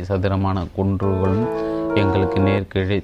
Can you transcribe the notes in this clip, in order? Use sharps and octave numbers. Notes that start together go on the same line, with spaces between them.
A3
A3
E3
C#5
A#4
F#4
F3
C#4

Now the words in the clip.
சதுரமான குன்றுகளும் எங்களுக்கு நேர்கீழே